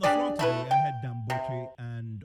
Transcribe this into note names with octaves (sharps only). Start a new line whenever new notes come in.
D4 G4 G#4 D5
A3 E4 B4
G5
C3